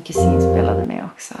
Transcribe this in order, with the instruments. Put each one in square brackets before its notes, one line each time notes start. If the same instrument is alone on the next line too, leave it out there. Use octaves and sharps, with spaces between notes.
[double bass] F2 [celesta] G4 A#4 F5